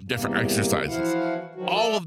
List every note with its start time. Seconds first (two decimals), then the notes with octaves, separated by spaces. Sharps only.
0.08 E2 G2 C3 A#3
0.86 E3 F3 E4 F#4 F5 F#5
1.55 D#3 F3 F#3 F#4
1.74 A4 D5 E5 A5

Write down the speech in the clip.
different exercises, all of